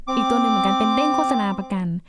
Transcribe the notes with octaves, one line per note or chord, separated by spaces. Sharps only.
C4 D6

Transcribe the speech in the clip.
อีกตัวหนึ่งเหมือนกันเป็นเด้งโฆษณาประกัน